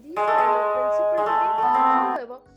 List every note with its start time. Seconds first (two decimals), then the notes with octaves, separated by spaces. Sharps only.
0.16 G#3
0.27 A3
0.38 G#3
1.17 G#3
1.26 A3
1.58 A3 B3
1.74 C4
1.86 B3